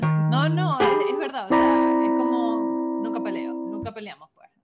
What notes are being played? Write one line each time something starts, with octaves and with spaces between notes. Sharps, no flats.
D#3
G4 G#4 G5 G#5 B5
C4 E4 D5 A#5 B5